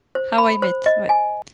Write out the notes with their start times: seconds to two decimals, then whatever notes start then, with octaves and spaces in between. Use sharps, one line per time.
0.15 C5
0.38 B5
0.62 C5
0.86 D#5
1.09 G#5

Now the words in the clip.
How I Met, ouais.